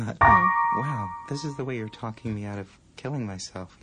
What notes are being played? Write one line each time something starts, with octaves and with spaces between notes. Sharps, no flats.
A#5 C#6 D6 A#6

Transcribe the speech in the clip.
hmm. wow, this is the way you're talking me out of killing myself.